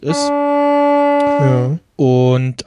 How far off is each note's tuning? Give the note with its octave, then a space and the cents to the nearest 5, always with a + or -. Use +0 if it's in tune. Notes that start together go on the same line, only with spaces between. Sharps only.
D4 -35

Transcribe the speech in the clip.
ist. Ja. Und